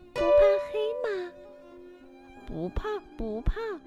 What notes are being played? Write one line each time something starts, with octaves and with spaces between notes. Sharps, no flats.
B4 D5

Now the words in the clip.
不怕黑吗？”“不怕，不怕，